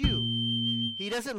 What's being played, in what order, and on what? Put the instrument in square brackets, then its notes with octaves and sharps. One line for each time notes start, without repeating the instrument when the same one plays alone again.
[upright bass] A#2 [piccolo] G7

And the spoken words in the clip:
you, he doesn't